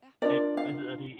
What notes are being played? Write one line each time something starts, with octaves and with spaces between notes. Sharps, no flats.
D4 F4 A#4 D5
F5